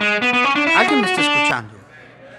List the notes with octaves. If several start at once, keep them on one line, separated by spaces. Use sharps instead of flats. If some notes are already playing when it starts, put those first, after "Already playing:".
G#3
B3
B3
C#4
D4
E4
F#4
G#4
F#4
D4